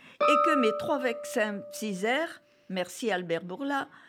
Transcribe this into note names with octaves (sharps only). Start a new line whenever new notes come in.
D5 D#6 E6